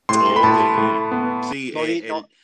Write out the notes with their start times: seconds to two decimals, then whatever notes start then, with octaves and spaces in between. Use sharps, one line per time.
0.09 A2 C6
0.36 B5
0.43 A2 A5
0.78 A2
1.11 B3